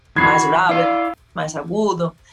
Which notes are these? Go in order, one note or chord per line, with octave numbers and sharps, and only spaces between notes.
E3 F#4 B5 G#6 C7
E4 D5 F5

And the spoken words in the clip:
mais grave, mais agudo,